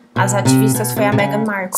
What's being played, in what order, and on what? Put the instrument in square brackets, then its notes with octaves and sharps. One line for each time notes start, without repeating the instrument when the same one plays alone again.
[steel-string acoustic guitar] B2
C3
B2
C3
C3
C#3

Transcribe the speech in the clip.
as ativistas foi a Meghan Markle.